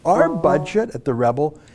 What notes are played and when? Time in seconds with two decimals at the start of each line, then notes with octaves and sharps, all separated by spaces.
0.15 E3
0.44 F#3